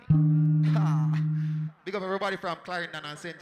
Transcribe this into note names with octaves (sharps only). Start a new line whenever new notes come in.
D#3 D4